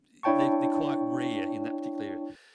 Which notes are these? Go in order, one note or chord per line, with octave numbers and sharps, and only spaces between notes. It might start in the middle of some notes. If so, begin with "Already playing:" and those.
D4 E4 C#5 G5 A5 C#6